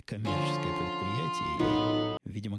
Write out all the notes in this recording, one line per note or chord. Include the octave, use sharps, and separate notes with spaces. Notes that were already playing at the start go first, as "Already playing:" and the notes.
D3 F3 C#4 F4
A1 F#3 B3 D#4 A4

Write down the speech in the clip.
коммерческое предприятие и, видимо,